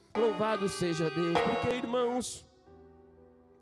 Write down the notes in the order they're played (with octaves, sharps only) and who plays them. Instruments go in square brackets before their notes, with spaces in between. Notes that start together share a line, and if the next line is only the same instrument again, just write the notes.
[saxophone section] F#3 D#4 G#4 [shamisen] D4
[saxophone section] G4 G#4
[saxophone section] A2 D3 C#5 [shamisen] E3 A#3
[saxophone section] A2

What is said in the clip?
Louvado seja Deus, porque irmãos,